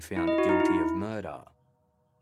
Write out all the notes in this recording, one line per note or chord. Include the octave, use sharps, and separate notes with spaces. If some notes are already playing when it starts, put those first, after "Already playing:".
E4
D#5
F#4
D#4
E4